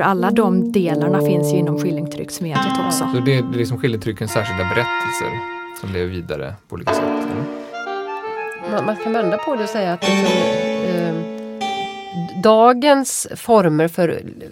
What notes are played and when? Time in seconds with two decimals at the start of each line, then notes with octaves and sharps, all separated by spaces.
0.18 A#3
0.87 D3
2.55 C4
4.28 F4 A#5
6.87 D3 A#3 D4 F#4 E5
7.74 F5
7.86 G4
8.07 A5
8.24 A4
8.37 G#5
8.62 F3
8.79 G#5
9.00 A4
9.19 D#5
9.39 A#5
9.54 A3
10.02 G3 F#4 A4 F#5 G5
10.24 A3 C#4 A4 B4
11.61 G4